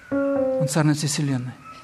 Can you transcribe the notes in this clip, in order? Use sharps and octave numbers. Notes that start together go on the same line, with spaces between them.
C#4
C4